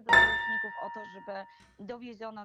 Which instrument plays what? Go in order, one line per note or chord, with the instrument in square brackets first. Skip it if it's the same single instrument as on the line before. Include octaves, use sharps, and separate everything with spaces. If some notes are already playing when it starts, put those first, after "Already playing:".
[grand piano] A#5 A6